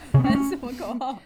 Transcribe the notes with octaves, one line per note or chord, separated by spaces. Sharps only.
C3
B3
C#4
A3
C#4